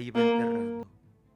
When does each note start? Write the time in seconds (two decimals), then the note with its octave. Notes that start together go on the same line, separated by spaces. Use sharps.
0.15 A#3